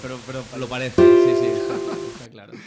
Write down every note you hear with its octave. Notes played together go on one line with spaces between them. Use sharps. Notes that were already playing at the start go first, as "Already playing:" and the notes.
E4 F4 G4 C5